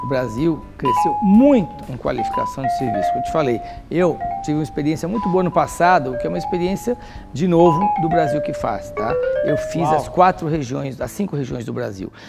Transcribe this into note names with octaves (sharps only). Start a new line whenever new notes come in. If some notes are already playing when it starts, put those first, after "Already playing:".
Already playing: B5
B5
G#5
G5
B5
F5
G5
F5
D#5
F5
G5
F5
G5
B5
G#5
B5
D5
D5
G5
G#5
G#5
B5
G#5
G5
F5
D5
G#4
B4
C5
D5
D#5